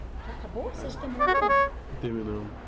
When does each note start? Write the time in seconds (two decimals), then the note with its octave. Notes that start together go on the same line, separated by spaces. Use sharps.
1.20 D5
1.27 F#4
1.34 C#5
1.42 G#4
1.49 C#5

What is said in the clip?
Já acabou? Vocês terminaram? terminando.